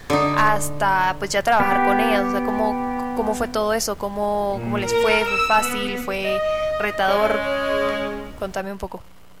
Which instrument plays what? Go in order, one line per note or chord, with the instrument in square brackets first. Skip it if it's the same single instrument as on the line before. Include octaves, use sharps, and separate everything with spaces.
[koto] D3 D#4
[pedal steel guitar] B3 G4
[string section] A#2
A#4
E6
B3
[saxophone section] D#5
G#3 C#4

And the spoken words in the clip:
hasta pues ya trabajar con ellas, o sea, cómo, cómo fue todo eso, cómo, cómo les fue, fue fácil, fue retador, contame un poco.